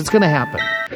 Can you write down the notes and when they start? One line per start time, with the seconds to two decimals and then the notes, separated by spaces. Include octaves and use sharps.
0.10 A5
0.58 E5 G6 A#6 B6